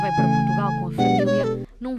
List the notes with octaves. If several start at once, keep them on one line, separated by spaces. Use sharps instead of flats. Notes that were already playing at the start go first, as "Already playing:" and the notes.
Already playing: C#3 E3 G#5
C#3 E3 A3
B2 G#3 B3 D4 G4 F#5
D5
C#5
A4